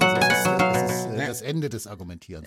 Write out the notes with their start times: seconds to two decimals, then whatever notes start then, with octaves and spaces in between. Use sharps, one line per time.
0.01 F#3 F#5
0.15 B2
0.21 G#5
0.30 B2 F#5
0.45 F#3
0.59 F#3 F5
0.74 B2
0.89 B2